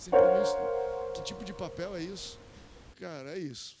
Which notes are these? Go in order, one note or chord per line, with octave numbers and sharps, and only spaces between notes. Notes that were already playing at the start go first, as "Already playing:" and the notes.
A#4 C5 C#5 F5 F#5